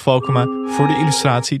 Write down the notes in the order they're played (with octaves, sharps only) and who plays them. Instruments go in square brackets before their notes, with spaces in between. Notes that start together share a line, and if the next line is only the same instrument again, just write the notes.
[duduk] C4 [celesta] G#4 D6 F7
[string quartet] A#4 G#5 A#5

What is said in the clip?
Valkema voor de illustratie.